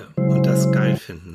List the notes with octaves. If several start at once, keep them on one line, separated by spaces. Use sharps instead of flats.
C#3 F#3 G#3 E4 C5